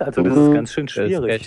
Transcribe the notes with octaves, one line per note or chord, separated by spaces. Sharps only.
F2
F#2
C3
D3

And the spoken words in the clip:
Also das ist ganz schön schwierig.